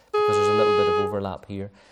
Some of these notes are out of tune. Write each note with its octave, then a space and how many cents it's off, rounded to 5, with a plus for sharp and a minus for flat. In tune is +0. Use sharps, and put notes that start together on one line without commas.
G#4 +10